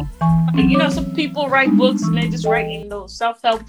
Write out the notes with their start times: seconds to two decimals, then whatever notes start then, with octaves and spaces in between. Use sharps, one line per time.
0.21 E3 G#5 C#6
0.54 F#3 C4 C#4
0.73 C#5 D6
1.65 G3 G#3 B3 D4 D#4
2.02 E3 C#6 E6
2.44 A4 D#5 G5